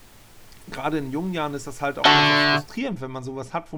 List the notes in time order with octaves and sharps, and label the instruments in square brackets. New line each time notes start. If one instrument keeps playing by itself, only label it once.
[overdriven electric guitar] D3 [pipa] A3 F#4 A4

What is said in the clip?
Gerade in jungen Jahren ist das halt auch einfach frustrierend, wenn man sowas hat, wo